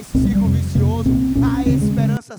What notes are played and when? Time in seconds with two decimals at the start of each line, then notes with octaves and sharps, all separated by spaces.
0.14 C2 A#2 C4
0.25 G3
0.35 G3
0.45 F2 C3
0.75 F2 C3 A#3
1.05 C2 A#2 C4
1.35 C2 A#2 C#4
1.66 D#2 C#3 C4
1.82 G#3
1.98 C#3